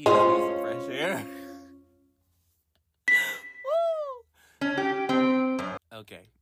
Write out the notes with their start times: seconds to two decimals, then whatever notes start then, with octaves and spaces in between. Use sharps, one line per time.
0.06 G#3 C#4 F4 C5
3.08 B6
4.61 C#4
4.77 G4
5.09 C4
5.59 F#2